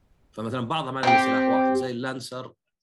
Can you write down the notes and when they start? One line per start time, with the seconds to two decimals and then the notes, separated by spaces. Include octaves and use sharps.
1.03 C4 G4